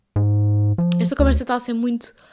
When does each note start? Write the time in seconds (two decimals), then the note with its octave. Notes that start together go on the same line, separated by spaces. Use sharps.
0.16 G#2
0.78 F3
1.19 D2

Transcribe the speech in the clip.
Esta conversa está a ser muito